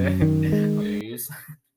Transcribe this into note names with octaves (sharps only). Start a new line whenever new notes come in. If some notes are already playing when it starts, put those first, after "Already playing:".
Already playing: F#2
D#3
G#3